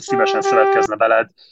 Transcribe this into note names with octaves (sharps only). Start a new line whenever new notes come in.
G4
G4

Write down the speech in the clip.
szívesen szövetkezne veled,